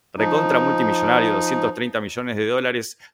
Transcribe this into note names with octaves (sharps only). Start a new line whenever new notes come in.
F3 D#4